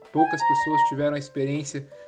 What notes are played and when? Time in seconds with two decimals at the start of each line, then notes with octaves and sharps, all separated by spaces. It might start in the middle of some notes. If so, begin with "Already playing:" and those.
0.17 G5
0.25 G#5
0.40 A#5
0.55 A#5
0.71 A#5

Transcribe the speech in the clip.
Poucas pessoas tiveram a experiência